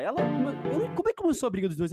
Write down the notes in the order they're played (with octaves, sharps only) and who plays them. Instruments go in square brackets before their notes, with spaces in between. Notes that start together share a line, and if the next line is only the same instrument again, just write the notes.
[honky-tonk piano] D3 F3 [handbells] A#3 D4 G4 D5 F5
[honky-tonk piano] E3 G3